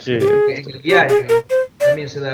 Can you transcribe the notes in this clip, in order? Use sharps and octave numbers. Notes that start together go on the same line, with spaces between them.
G4
G#4
G4
G#4
A#4
C5
D5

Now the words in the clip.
Sí. en, el diario. También se da